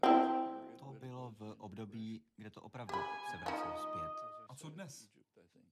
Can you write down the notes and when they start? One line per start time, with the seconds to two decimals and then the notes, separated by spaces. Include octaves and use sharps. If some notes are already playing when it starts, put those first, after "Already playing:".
0.03 C4 E4
2.89 G4 G#5 B5
3.46 D#4 F4 D#5